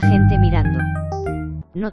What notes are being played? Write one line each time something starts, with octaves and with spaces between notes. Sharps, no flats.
G#1 G2 D#3 G5
F2 D#3 G#5
G5
D#5
G4
D#2 D#3 F5